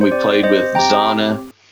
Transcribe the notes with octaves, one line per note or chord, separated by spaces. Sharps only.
C5
C4 G4 D5
C5 D#5
C4 G4 G5 A#5